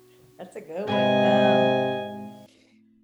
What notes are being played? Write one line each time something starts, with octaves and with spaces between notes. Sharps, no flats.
G#2 C3 G#3 B4 D#5 G#5